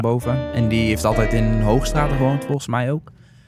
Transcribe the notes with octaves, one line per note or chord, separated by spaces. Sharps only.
D#2 D4
D1 B2 A#3 E4 D#5
E3 A#3 C4